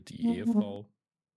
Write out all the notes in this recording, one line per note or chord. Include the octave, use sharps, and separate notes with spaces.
A#3
A#3
G#3